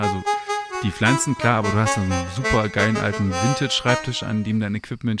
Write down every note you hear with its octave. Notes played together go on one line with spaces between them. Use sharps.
G#4
G#4
G#4
F#4
E4
D#4
A3
C#4
C4
A3
A3
G#3
A3
C4
D#4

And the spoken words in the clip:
Also die Pflanzen, klar, aber du hast einen super geilen alten Vintage-Schreibtisch, an dem dein Equipment